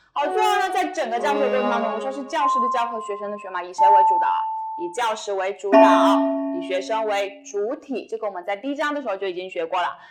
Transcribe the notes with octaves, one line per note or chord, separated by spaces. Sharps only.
F#4
G#3 C#5
C6
A5
C#4 F4 E5 A5 B5 C#6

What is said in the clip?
好，最后呢，在整个教学过程当中，我们说是教师的教和学生的学嘛，以谁为主导啊？以教师为主导。以学生为主体，这个我们在第一章的时候就已经学过了。